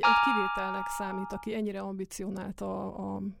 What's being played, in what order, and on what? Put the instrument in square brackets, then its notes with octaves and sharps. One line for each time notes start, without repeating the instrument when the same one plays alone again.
[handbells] G#5 A#5 D6 F6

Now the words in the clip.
egy kivételnek számít, aki ennyire ambicionált a, a